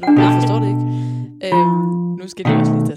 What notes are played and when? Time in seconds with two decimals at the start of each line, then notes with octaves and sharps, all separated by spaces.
0.03 D4 F#5
0.16 B2 G4 A4
1.52 F3 F4
2.45 B2 D#3 A3 F5